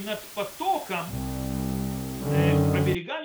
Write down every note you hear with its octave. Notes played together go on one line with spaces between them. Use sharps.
C2
F#2 D3 D#3 C#4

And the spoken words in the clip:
над потоком Э, по берегам